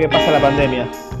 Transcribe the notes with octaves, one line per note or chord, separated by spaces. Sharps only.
A#3 C#4 D#4 G4 G#4 D#5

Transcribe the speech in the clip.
que pasa la pandemia.